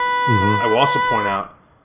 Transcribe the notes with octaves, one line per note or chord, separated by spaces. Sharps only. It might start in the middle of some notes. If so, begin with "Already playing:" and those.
Already playing: B4
B4